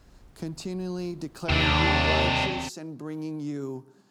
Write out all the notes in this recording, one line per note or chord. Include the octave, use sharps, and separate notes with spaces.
D#2 C3 D4